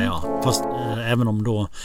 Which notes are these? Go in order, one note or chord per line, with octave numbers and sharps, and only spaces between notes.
F2 C#3 F3 A3 C#4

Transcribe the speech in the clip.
säga. Fast eh, även om då